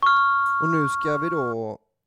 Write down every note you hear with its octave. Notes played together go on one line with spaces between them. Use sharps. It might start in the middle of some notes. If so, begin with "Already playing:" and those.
C#6 F6